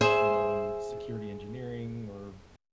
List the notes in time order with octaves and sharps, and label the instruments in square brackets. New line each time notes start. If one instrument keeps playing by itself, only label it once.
[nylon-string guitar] G#4 C5 E5